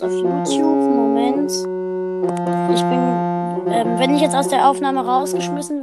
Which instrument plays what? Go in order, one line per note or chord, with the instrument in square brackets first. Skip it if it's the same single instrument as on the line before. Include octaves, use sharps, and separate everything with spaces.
[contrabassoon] F#3
F3
C#3
F#3
F3
F3
F3
F#3
F3
D#3
F3
F#3
F3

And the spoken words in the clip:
auf YouTube. Moment. Ich bin, ähm, wenn ich jetzt aus der Aufnahme rausgeschmissen